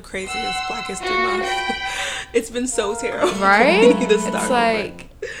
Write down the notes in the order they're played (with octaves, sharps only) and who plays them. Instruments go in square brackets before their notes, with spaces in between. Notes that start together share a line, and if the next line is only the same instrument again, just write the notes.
[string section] F#5 C6 E6
F4 F#4
G5 B5
[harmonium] A#4 F5
[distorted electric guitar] A3
[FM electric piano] F#3 G#3 B5 [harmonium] A#3 G#5 A#5 [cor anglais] B4
[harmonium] F2